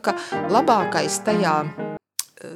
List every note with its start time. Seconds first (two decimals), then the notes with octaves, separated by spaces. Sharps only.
0.08 F4
0.32 G2 D#3 A#3 G4
0.43 F4
0.56 G4
0.68 G#4
0.80 A#2 G3 A#3 G#4
1.05 G4
1.28 G2 F3 G#3 F4
1.78 D#3 G#3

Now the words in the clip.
ka labākais tajā eh,